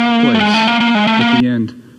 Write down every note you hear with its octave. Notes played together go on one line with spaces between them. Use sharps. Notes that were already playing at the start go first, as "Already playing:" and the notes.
Already playing: A#3
A3
G#3
A3
A#3
A#3
G#3
A3
A#3